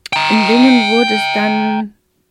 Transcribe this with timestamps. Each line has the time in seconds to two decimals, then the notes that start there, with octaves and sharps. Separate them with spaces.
0.13 G5 A#5